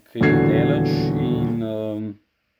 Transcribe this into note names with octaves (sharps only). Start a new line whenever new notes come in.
D#1 E2 D3 F#4 G#6 C7